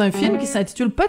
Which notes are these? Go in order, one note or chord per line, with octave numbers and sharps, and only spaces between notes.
G3
A3
C#4